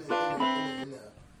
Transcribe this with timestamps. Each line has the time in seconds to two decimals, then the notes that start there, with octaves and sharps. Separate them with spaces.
0.10 D4 F4 B4 F5
0.40 C4 B4 E5 B5